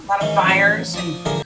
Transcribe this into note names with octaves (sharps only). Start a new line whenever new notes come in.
G#2 D#3 E3 C#4
A1 F3 F#3 C#5
F3 D5 D#6
D3 E3 F3 G3 G#4 A#4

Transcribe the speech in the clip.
a lot of fires and